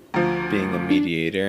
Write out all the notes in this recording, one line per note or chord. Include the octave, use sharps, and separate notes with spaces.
D2 F3 A#5 D6
D6
D4